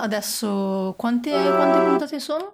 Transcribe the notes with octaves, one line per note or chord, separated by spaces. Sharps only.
F#3 E4 G4 E5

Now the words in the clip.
Adesso quante, quante puntate sono?